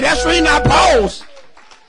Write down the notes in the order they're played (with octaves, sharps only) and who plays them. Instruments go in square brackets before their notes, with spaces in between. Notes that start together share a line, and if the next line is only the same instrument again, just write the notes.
[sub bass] A1 [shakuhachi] B4 [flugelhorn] F#5
[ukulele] D5 D#5 G5